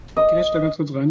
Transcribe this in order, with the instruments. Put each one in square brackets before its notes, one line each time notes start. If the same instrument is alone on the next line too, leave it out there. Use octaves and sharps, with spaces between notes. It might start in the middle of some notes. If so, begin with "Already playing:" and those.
[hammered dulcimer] D#5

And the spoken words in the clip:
Ich da ganz kurz rein.